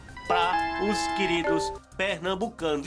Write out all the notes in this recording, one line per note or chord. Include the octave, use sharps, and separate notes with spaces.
B5
A4 G5
E4 G#5 A5 C6
G4 D5 A5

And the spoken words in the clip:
para os queridos pernambucanos.